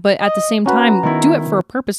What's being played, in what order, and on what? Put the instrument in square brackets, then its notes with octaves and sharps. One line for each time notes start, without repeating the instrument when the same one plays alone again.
[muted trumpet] D#5
[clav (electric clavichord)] C#4 F#4 B4 [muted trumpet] A#5
[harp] D#3 B3 E4